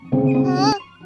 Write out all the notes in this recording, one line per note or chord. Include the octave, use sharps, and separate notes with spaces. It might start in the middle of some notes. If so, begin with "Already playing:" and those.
C#3 C4
C4
C#4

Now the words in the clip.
嗯，